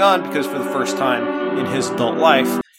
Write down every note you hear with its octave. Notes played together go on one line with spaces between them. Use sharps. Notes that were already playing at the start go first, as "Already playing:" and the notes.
Already playing: G3 C#4 E4
D4 F#4
E3 G3 B3